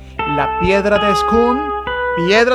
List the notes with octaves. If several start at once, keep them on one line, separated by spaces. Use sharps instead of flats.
A4
G#4
B4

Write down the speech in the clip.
la piedra de Scone, piedra